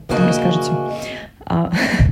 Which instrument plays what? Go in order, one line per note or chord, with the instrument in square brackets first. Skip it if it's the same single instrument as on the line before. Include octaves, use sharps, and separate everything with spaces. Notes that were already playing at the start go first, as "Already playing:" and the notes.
[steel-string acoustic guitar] D2 C#3 A#3 F#4 D#5 A5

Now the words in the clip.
Потом расскажете. А,